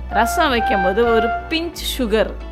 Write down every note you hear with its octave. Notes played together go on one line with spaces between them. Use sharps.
F5
G5
F5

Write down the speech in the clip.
ரசம் வைக்கும்போது ஒரு பிஞ்ச் சுகர்